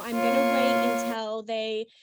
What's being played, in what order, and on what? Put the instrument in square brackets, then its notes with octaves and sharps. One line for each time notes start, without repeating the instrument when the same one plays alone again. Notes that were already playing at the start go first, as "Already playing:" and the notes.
[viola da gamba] A#3 F4 C#5